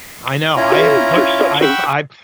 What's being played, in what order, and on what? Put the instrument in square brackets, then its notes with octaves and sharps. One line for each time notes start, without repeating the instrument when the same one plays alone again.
[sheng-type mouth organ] C#4 E4 F4 A#5
F#5 G5 B5 C#6 E6